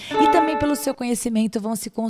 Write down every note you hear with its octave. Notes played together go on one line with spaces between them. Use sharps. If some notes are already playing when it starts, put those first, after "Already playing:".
D4 A4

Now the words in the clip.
e também pelo seu conhecimento vão se